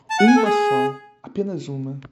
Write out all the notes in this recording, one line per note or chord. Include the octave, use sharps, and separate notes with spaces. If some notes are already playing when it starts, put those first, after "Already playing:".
A5
F#5
G#5
A4
G#4